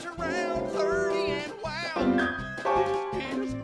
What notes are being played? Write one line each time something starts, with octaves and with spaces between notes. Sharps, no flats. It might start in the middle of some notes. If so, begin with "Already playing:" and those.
F#2 A2 C#3 F#3 C4 D#4
E3 G3 E4 F#4 G4 B4
G3 B3 C4 F4
D#6 G6 G#6
G4 C5 F5 G#5 A5 C#6
C4